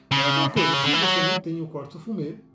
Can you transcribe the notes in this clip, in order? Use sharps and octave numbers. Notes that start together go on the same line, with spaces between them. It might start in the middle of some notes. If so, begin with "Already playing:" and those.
C#3
E3
C#3
D3
E3
F#3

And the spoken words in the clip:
E é aquela coisa, se você não tem o quartzo fumê,